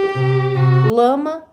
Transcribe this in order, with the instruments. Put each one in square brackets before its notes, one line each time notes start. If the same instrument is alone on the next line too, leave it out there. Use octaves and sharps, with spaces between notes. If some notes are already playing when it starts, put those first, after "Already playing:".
Already playing: [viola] G4
[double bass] C3
[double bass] C3 [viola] F#4